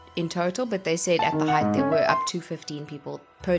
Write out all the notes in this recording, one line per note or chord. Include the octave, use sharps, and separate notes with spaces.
A5
D#3
F#5
G#2
C#4
E5
C6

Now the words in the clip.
in total, but they said at the height there were up to 15 people per